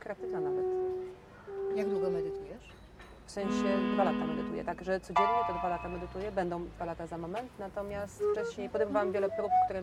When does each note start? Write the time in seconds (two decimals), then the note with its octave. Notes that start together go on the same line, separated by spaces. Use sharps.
0.19 F#4
1.49 G4
3.41 G#3 B3
5.16 F5 A5 B5 D6
8.20 G#4
8.37 A#4
8.57 B3
8.74 D5
8.89 C#4
9.01 F#4
9.15 G4
9.30 E5
9.49 F#5